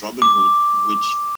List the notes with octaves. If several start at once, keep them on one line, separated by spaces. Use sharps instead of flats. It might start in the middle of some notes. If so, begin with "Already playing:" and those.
D6